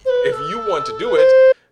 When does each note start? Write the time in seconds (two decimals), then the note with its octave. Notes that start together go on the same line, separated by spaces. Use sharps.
0.05 C5
0.09 B4
0.32 A4
1.04 B4
1.16 C5